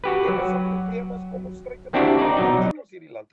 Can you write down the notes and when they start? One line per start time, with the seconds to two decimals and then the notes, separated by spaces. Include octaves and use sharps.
0.04 F#4 G4 B4
0.28 F#3
1.93 A#3 C4 D4 E4 F#4 G4
2.19 D#4 D5
2.37 B2 F#3 D#4